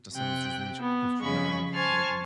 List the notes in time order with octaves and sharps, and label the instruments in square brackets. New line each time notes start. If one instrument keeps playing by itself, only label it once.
[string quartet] C3 G5 F#6
B3
F2 C#3 G3 G#3 B5 C#6
C5 G#5 A5 C#6 F6 G#6